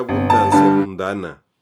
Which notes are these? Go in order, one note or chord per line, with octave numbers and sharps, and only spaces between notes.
G1
A5
G2 D3 G3 A5